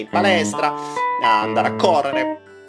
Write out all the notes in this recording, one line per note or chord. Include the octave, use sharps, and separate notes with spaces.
G#2
D3
B4
B5
A2
D#4